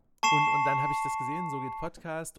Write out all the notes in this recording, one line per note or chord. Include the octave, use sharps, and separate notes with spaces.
A5 C#6 C7 E7